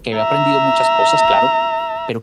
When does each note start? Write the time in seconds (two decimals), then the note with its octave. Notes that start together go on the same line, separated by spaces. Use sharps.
0.16 E5 A#5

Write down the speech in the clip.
que había aprendido muchas cosas, claro, pero